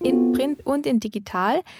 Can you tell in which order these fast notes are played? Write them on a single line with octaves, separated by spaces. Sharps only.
F4 A4 C4 B3 F#4